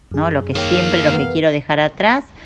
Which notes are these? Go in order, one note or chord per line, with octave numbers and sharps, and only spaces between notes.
F#2 G#4
D#3 A#3 C#5 F5 G5
E3 B3 A#4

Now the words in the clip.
¿no? Lo que siempre, lo que quiero dejar atrás,